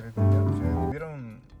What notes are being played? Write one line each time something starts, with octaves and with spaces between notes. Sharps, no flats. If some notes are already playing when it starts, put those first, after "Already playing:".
G2 A3
D3
E2
G4